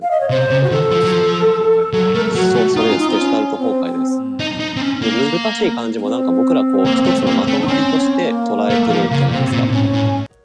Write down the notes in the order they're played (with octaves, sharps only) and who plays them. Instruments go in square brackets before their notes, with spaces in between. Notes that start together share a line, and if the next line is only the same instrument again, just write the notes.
[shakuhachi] F5
D#5
C#5
[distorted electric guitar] C3 [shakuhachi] C5
[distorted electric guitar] C#3
[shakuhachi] F#4
[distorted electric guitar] D#3 [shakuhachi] A4
[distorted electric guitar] F3
F#3
F3
[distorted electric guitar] F#3 [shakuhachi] A4
[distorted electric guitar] A3 [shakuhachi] A#4
[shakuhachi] A4
[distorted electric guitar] F#3 [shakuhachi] F#4
[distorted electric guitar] A3
[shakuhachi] D#4 [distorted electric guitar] F4
[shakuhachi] C#4
D#4
C4
C#4
C4
C4
[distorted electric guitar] D#4
D#4
C4
C#4
A#3
[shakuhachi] A#3
C4
[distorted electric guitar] A#3
A3
A#3
A3
[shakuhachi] D#4
[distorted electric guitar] C4 [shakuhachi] C#4
[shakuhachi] C#4
A#3
[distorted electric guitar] A3
F3
C#3
[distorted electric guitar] C3 [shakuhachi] C4
[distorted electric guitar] A#2
[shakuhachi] D#4
[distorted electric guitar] A2 [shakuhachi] C#4
[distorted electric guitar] A2